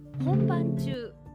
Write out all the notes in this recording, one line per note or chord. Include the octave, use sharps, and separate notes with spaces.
C#3
C4
C#3
A3
F3